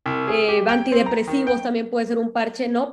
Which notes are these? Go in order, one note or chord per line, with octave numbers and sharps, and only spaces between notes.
C2
G#4
G4
G5
C4
A#5
D#3
G5